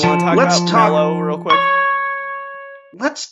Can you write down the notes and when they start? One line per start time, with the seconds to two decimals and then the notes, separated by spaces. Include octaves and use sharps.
0.04 F3
1.50 C#5 C#6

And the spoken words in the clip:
you want to talk let's about talk. Melo real quick? let's